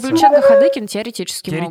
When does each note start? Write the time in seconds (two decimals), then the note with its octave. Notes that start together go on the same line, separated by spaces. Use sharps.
0.11 E4
0.21 G#5
0.31 D5
0.41 C#5